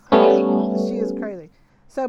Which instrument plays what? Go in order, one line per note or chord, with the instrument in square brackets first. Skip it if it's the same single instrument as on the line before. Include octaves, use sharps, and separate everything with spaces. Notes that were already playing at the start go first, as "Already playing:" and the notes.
[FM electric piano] G3 A3 B3 C#4